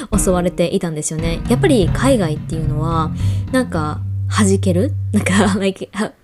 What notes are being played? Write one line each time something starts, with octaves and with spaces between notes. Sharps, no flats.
D#3
F3
D#3
C#3
C3
C3
C#3
C#3
C#3
C#3
C3
F2
G2
F2
G2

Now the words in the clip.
襲われていたんですよね。やっぱり海外っていうのはなんか弾ける？なんか like,